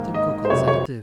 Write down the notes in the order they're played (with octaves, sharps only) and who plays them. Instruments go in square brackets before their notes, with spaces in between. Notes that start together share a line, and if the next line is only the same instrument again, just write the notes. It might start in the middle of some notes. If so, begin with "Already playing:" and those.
Already playing: [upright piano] G#2 D#3 A#3
D#5
C5
F2 C3 F#3 C#5
C#5